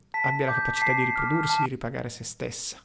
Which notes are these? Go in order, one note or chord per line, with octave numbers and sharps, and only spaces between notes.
A5 B6
D6 G6
B6
A5 C7
D6 F6
A5